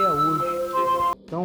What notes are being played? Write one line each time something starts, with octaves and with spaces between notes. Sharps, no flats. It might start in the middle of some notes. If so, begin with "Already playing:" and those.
Already playing: E6
F4
F4
C5
C5
F4 C6
F4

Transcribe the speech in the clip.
é hoje. Então